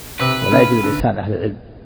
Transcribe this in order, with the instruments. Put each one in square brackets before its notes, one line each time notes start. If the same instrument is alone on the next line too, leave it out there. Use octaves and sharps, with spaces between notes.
[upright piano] C3 [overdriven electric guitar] B4
[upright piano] C#3
D3